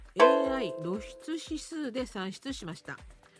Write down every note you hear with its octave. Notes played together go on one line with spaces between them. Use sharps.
E4 A4 B4 C5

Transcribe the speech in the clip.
AI 露出指数で算出しました。